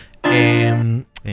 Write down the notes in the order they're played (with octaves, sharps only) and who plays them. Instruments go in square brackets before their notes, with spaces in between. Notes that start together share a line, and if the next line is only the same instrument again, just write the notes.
[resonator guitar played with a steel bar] A#2 F3 D4 F4